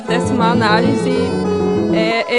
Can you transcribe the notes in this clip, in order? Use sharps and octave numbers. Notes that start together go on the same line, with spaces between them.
F3 A4
G#2
F3
A2 A4
F3 A#4
A2 A4
F3 G#4
F#2 A#4
D3 F#3 A4
F#2 G#4
D3 F#3 G#4
G#2 E4
F3 E4